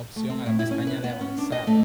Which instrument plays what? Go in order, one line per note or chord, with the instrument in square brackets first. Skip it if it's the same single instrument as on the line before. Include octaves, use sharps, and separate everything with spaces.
[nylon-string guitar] A3
C4
A2
E4
C#4
B4
B3
C#4
D4
D#5
A3